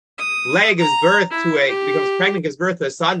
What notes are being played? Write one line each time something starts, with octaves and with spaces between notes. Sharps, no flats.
D#6
A#5
E4
G4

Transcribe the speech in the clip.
Leah gives birth to a becomes pregnant, gives birth to a son.